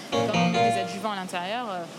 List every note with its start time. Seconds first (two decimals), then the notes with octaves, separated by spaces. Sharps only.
0.12 A#2 C#4
0.34 F3 D#4
0.54 A#2 F4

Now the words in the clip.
Et comme on met des adjuvants à l'intérieur, euh,